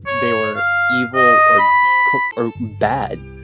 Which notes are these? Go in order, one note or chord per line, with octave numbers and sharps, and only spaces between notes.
C#5
F5
D#5
B5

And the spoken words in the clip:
they were evil or or bad,